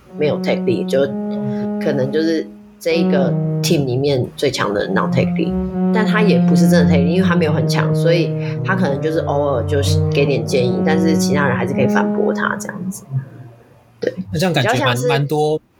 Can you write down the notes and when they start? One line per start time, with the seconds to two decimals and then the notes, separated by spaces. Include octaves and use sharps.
0.09 F#3
1.03 G#3
2.92 F#3
3.23 D#3
4.79 F3
5.42 F#3
5.74 F#3
6.05 F3
7.30 D#3
8.56 B2
8.87 D3
9.81 D#3
10.44 F#3
11.70 G#3